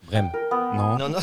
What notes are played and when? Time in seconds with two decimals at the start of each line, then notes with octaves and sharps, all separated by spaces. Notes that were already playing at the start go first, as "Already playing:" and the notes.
0.15 G5
0.34 A#4
0.51 B3
0.77 G#5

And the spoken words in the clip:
Brême. Non. Non, non.